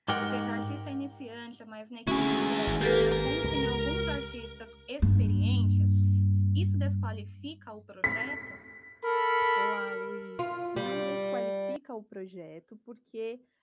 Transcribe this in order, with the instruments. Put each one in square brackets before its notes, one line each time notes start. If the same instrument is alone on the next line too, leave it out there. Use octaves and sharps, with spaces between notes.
[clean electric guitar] G#2 G4 A#4 F#5 G5
[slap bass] D3 A3 [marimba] C#4 F#4 [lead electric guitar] E4 G#4
[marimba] G#3
[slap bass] G#1
[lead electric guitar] A#3 [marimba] G4 A4 B4
[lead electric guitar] A#4
[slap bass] C#2
[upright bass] G2 A#3
[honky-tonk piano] B6
[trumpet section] A4 B5 [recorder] A#4
[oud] F4
G3